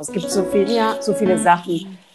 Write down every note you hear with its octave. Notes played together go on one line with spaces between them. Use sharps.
B3
C#4
F#4
E4
C#4
C#4
A3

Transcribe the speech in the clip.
Es gibt so viel, ja. so viele Sachen.